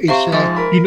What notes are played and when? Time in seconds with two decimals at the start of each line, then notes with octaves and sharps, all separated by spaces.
0.08 C3 E5 F5 C#6
0.32 G#2 F3 E5
0.56 A#4 B5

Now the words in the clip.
is, eh niet